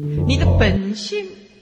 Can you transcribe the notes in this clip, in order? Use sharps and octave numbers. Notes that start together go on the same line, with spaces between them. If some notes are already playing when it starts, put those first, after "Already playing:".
Already playing: D3
F2
F1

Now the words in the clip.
你的本性